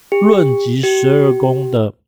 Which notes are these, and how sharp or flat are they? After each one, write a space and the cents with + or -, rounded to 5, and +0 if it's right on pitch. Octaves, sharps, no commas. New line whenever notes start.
G4 +35
G4 -40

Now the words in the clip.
论及十二宫的